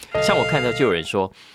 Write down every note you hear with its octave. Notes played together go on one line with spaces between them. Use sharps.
B1 B2 D3 A4 D#5 F5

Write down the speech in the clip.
像我看到就有人说，